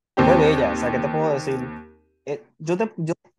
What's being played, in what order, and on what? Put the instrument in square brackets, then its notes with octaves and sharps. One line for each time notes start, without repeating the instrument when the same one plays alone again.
[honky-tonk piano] D#2 C4 G4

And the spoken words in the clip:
fue bella, o sea, ¿qué te puedo decir? Eh, yo, te, yo,